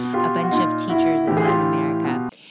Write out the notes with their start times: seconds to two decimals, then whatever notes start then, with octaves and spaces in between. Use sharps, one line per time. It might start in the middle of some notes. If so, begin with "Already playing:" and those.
Already playing: B2
0.13 F4 G4
0.43 F#4
0.51 A#2 D#4 F4
0.89 E4 F#4
1.27 A2 E3 G4
1.37 G#4
1.45 F4 G4
2.04 B2